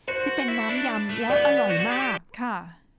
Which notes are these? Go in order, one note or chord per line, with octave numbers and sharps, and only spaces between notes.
F#4 C5
E4
D4
A3
B3 D5
F#4
F#4
G4
G4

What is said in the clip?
ที่เป็นน้ำยำแล้วอร่อยมากค่ะ